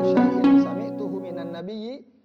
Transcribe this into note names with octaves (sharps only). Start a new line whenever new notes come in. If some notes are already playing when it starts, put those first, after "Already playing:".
Already playing: B2 F#3 C#4
B3
C#4